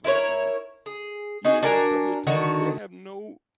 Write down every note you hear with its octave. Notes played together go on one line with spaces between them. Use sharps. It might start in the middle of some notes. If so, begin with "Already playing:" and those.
E4 A#4 B4 C#5
G#4
D#4 F#4 G#4
D4 F#4 A#4 G#5
D3 D#3 F#4